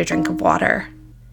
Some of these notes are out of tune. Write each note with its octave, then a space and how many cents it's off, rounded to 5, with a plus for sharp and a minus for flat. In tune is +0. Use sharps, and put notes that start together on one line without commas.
D#4 +0 F5 +0